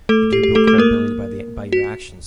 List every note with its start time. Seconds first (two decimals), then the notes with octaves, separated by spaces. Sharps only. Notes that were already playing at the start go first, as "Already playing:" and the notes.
0.09 A3 A4
0.33 G4
0.43 G4
0.55 A3 A4
0.67 A3 A4
0.78 A#3 A#4
1.72 F#4